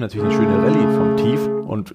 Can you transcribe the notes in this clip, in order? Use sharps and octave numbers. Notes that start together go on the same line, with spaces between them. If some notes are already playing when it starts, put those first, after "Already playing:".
C#3 A3 G#4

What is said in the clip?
natürlich eine schöne Rallye vom Tief und